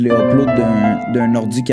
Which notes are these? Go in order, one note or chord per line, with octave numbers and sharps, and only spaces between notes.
B2 D5
C5
D5
C2
E5
B3
A3 F5
D4
A5
B2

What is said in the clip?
l'ai upload d'un d'un ordi qui